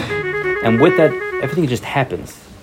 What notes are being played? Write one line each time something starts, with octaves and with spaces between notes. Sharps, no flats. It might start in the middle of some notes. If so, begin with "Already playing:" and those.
G#4
F#4
G#4
F#4
G#4
F#4
G#4
F#4
G#4
F#4
G#4
F#4
G#4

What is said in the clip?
and with that everything just happens.